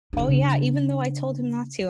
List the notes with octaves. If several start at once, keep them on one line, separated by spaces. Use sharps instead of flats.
C#3 D4